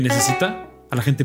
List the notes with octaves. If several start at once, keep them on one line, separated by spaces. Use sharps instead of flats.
C#4
G4
F#4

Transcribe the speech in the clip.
necesita, a la gente